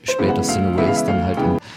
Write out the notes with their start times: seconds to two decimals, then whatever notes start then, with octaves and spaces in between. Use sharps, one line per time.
0.08 C5
0.19 C#3 E3 G#3 B3
0.29 F#5
0.48 D2 F5
0.78 C#3 E3 G#3 B3 E5
0.87 F5
0.96 E5
1.08 D2 F5
1.37 C#3 E3 G#3 B3 G5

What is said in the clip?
später Cine Waste dann halt in,